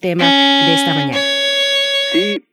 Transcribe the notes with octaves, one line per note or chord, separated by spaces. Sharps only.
C#4
C#5